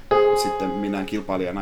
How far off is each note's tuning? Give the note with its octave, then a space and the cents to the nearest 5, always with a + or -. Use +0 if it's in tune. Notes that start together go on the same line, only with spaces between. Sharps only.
G#4 +0 C5 +0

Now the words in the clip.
sitten minään kilpailijana.